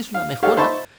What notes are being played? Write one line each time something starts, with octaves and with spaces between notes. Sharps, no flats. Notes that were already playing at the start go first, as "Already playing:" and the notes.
F5
D#4 G4 A4 C#5 F5 F#5
D#4 C5 E5 A5 B5 C#6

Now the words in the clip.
es una mejora,